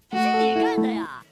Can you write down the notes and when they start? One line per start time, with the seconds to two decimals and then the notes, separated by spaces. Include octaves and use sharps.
0.12 A3 F#4
0.34 A4
0.56 E4
0.78 A3